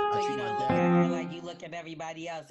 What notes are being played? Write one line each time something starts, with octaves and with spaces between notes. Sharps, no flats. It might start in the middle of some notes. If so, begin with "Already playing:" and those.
Already playing: G#4
F3 C4